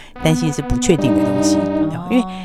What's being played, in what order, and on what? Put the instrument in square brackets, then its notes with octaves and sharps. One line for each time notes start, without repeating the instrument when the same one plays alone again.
[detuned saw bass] B3
[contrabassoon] G2 [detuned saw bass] D#4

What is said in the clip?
担心是不确定的东西。哦。因为